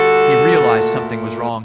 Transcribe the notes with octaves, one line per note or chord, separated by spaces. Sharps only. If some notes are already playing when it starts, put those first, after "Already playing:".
Already playing: D3 G3 F#4 A4
A#2 A3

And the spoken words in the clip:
he realized something was wrong.